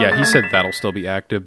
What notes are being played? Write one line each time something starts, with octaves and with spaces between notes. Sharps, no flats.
A6
G#6
B6
E7
B6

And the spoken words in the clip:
yeah. really? He said that'll still be active,